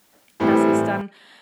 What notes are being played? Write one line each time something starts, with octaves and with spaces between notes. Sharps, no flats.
A2 E3 G3 C4